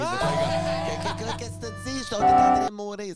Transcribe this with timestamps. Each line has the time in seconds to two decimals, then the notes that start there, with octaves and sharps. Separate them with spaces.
0.21 G1 D#3 F3 E5 B5
1.64 D5
2.20 B1 C4 D4 G4 E5 F#5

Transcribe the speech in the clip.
Ah! Quelqu'un, Qu'est-ce que tu dis Je T'es en train de mourir.